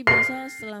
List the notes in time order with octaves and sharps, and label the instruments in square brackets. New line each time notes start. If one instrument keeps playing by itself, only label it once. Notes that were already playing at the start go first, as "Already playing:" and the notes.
[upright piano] C7